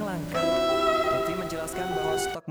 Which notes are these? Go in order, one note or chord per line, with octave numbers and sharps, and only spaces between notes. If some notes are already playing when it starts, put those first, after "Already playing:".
Already playing: E3 F#3 D4
C4 E5
E4
F#4
G4
F#4
G4
F#4 F#5
G4
G4